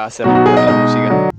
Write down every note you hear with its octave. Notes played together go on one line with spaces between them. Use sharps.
B2 F#3 B3 D#4 F#4
F#4
G#4
D#5
B2 G#3 D#4 D#5
D3 F#3 D4